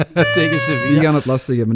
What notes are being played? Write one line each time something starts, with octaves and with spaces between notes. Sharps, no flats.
A2 D5
A#2
B2 C#5
B2
A#2